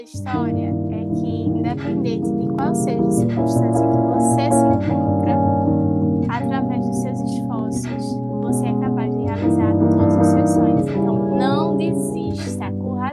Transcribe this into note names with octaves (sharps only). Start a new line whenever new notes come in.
G2
D#3 A#3 E4
G2
D#3 A#3 E4
G2
D#3 A#3 E4
G2
D#3 A#3 E4
C#3
E3 G3 A#3
C#3
E3 G3 A#3
C#3
E3 G3 A#3
C#3
E3 G3 A#3
A#2
A#3 C#4 E4
A#2
A#3 C#4 E4
A#2
A#3 C#4 E4
A#2
A#3 C#4 E4
G2
D#3 A#3 C#4
G2
D#3 A#3 C#4
G2
D#3 A#3 C#4
G2
D#3 A#3 C#4
B2
G3 A#3 C#4
B2
G3 A#3 C#4
B2
G3 A#3 C#4
B2
G3 A#3 C#4
B2
G#3 C#4
B2
G#3 C#4
B2
G#3 C#4
B2
G#3 C#4
G2
E3 A#3 D#4
G2
E3 A#3 D#4
G2
E3 A#3 D#4
G2
E3 A#3 D#4
C#3
G3 C#4 E4
C#3
G3 C#4 E4
C#3
G3 C#4 E4
C#3
G3 C#4 E4
G2
G3 B3
G2
G3 B3